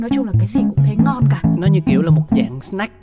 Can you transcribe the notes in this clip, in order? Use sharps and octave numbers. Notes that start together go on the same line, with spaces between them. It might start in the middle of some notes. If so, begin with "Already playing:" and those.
G#3 C#4
A2
G#3 C#4
C#3
E3 A3 C#4
C#3
E3 A3 C#4
D#3
F#3 A3 C4
D#3
F#3 A3 C4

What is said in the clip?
nói chung là cái gì cũng thấy ngon cả. Nó như kiểu là một dạng snack